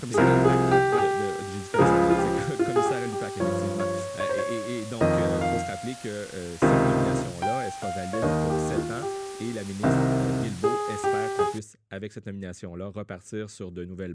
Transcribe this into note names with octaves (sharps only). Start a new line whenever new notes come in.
G#4
C2 C3 F3 A#4
G#4
G4
G#4
G4
A#4
C#2 C#3 F3 G#4
F4
G4
F4
G#4
G4
G4
G2 F3 C#5
C#5
C#5
C5
C#5
F2 D#3 D#5
F5
C#2 C3 D#3
G5
F5
C#5
D#2 D#3 D#5
G4
F4
G4
C2 C3 D#3
G#4
G4
G#4